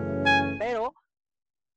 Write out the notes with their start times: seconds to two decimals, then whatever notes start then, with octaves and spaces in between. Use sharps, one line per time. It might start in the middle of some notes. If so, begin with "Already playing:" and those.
Already playing: F#2 C#3 E3 A3 C#4
0.24 G#5